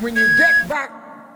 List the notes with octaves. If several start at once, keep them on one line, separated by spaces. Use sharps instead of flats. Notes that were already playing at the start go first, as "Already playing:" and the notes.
G#6